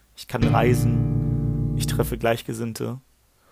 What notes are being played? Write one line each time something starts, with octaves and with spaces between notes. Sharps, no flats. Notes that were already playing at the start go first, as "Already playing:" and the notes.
A1 A#2 D3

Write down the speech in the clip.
Ich kann reisen. Ich treffe Gleichgesinnte.